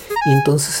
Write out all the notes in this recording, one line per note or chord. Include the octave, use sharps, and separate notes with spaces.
G#4
A#5
G#5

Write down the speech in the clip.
y entonces